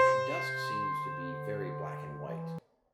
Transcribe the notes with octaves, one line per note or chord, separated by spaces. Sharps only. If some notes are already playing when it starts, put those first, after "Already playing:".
Already playing: C3 C5
D3
E3